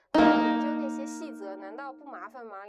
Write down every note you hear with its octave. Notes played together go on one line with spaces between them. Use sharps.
A#3 D#4